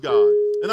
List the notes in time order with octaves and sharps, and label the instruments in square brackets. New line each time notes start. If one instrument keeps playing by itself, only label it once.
[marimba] G#4